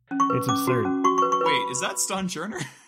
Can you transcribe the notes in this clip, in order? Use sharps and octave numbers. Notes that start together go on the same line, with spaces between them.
C#4
C#6
B4
C#4 D6
F#4
C#4
F#4 C#6
C#6
B4
C#6
B4
B5